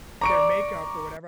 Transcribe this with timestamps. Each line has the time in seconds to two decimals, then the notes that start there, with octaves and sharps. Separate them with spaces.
0.21 D5 A#5 C#6 D7